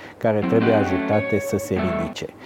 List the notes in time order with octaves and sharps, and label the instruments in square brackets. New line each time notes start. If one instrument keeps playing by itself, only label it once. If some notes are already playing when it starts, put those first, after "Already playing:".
[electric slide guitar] F#3 C4 E4
C4 C#4 D#4 G4 F#5 G5
F#3 A3 C#4
C#5
B2 G3 A3 E5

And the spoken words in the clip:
care trebuie ajutate să se ridice.